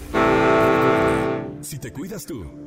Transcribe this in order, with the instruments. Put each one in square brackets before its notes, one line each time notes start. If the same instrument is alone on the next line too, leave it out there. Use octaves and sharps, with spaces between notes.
[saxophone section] A2 C3 E3 G3 A3